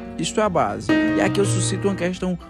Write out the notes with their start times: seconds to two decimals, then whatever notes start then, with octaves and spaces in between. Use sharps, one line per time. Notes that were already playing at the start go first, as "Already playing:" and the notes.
Already playing: F#3 A#3
0.89 F3 A3 D#4
1.08 C#3
1.26 C3
1.44 A#2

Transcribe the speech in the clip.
Isto é a base. E aqui eu suscito uma questão